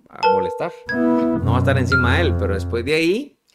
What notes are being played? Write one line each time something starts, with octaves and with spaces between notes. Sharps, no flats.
A#4 B4 A5
B3 E4 G#6
F#2 B2
F2 F6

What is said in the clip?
a molestar. No va a estar encima de él, pero después de ahí,